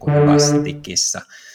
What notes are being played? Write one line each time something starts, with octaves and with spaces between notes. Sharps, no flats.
D3